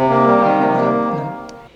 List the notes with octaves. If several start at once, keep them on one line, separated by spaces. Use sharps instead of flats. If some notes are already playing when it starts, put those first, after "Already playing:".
Already playing: C3
A#3
G3
D#3
C3
A#3